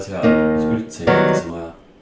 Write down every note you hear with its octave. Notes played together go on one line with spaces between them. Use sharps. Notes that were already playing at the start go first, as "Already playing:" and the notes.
D#2 A#3 D#4
D#3 F#3 G3 B3